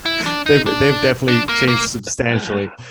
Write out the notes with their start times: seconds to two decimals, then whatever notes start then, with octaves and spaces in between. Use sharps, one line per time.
0.06 E4
0.26 D4
0.46 D#4
0.67 D4
1.28 D4
1.49 A#3
1.68 A#3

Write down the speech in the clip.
they've they've definitely changed substantially.